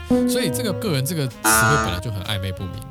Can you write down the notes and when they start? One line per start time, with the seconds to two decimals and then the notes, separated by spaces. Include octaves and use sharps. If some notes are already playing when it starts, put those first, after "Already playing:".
0.11 B3
1.44 A2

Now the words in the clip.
所以这个个人这个词汇本来就很暧昧不明。